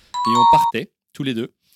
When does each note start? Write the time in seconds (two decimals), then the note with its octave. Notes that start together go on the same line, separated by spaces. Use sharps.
0.14 B5
0.25 C#6
0.35 A#5